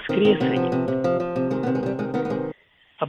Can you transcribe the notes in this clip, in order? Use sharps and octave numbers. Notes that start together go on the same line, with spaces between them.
D#3 C4
D#3 C4
C3 B3
F3
C3
C3
F3
F3
C3
D#3 G#3
B3
C3
G#3
C3 G3
D#3 G#3
D#3 B3
B3
C3 G#3